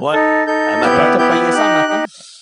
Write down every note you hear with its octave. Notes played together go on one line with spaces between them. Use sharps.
D#4 A4
D#4 A4 G6
B3 E4 G4
B3 E4 G4 G6
F#6
D#4 G4 F#6
D#4 G4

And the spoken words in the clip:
Ouais. À matin. Ouais. T'as pogné ça en matin?